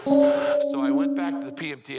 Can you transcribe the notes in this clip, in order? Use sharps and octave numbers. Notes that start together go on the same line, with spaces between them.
C#4 D4